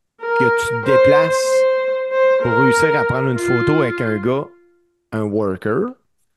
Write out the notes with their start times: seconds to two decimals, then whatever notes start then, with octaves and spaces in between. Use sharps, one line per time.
0.21 A#4
0.84 C5
1.47 C5
2.11 C5
2.42 A#4
3.37 F4